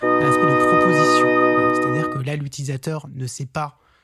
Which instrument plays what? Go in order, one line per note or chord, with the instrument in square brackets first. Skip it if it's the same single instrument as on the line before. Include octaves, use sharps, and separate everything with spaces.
[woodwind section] B2 D#4 D#5 D#6